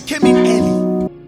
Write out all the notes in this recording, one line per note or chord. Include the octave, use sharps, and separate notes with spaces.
F#3 B3 D#4 F#4
F#3 B3 D#4